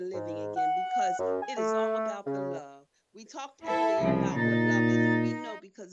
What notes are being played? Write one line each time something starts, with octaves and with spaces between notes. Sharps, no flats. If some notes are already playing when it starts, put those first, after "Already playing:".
G#2
F#5
F#2
G#5
A3
C#3
E4 A4 E5
C2 C#3 F3
A#2 D#4 A6